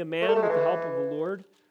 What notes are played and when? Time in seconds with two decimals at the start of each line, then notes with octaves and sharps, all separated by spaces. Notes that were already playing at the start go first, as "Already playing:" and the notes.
0.22 A3
0.29 A4
0.35 A3
0.42 G#3
0.49 E3